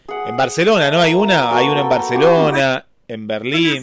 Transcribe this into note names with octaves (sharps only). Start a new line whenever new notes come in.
G#4 F#5
A3
F3 A#3
A#3 B3 F#4 A4
A4 G5
F3 C4 F#4 G4